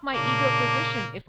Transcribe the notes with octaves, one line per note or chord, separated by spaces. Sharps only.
A#2 C#3 A#3 D4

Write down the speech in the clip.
my ego position if